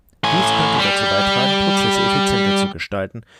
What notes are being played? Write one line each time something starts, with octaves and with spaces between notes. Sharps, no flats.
A2 G#5
G3